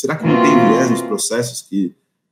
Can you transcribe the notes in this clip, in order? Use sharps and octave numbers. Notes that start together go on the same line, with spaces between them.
B2 E3 A#3 C4 F4